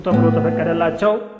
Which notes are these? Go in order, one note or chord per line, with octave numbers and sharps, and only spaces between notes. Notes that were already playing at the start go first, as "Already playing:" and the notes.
A2 B3